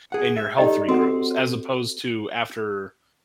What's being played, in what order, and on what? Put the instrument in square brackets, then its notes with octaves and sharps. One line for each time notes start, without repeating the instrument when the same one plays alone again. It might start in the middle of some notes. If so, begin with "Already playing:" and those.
[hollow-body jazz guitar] G#4 F#5
E5
[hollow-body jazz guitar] D#4 A4 [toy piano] G4 D5 D#5
[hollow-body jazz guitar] C4 [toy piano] F#4 A4 F#5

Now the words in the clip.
and your health regrows, as opposed to after